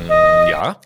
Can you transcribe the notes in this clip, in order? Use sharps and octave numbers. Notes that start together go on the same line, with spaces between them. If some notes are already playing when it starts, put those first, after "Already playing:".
D#5